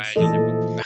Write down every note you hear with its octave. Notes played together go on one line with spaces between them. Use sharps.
A#2 E3 F3 A3 A4 D#5